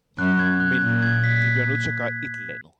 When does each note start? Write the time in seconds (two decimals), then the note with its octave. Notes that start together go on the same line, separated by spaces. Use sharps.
0.18 F#2 F#6
0.39 G#6
0.60 F#6
0.82 A#2
1.02 G#6
1.24 B6